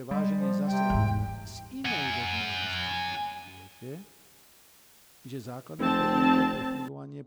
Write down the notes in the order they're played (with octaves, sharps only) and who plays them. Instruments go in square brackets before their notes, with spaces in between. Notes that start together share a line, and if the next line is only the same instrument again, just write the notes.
[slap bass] G3 [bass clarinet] G#3
[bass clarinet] F3
[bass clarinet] C3 [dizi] G5
[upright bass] E2 G#2
[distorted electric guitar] F#5 G#5
[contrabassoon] F1 [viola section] C4 A5